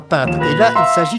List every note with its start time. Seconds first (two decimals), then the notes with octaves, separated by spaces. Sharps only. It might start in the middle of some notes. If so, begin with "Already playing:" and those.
0.24 D#2 F3 E7
0.40 A#2 B4 A#6 F7
0.75 E5 F5 A#5 C6